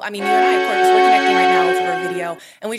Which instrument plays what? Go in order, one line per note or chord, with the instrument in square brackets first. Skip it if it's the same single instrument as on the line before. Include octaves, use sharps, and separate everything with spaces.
[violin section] C#4 F#4 A4 G6